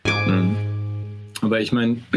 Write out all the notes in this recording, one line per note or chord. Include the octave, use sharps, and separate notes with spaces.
G#2 G#5 D6